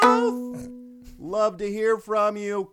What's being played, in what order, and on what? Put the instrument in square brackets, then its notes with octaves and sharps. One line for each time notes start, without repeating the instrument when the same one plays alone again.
[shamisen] B3 B4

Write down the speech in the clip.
Love to hear from you.